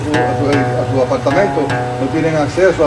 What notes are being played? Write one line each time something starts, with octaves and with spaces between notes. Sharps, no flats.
B2
B2
C#3
B2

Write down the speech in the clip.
su, a apartamento, no tienen acceso